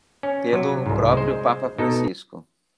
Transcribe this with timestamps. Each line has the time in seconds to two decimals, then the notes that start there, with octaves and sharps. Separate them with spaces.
0.23 C#4
0.53 C3 F#3
0.86 C2 G#2
1.13 G#3 C5
1.78 B2 D#4 A4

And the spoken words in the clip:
pelo próprio Papa Francisco.